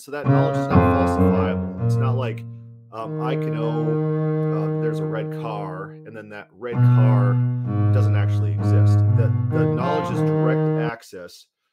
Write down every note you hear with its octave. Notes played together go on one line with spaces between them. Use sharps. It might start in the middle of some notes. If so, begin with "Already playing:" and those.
C#3
F2
F#2
A#2
D#3
B2
G#2
G#2
B2
D#3
F3
D#3